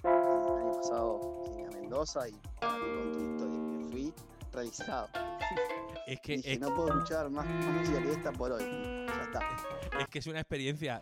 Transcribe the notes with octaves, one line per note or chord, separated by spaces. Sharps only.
F4 C5 E5 F5 G#5 B5
A#3
D#2
G5
A3 F4 E5
E5 F5 A5 A#5
D3 B4 A5
E4 A4 C5
E5
B4 A#5
E3 D5 D#6
E3 F4
B3
A#3 A4
D#4
C#5
C#3 B3 G#4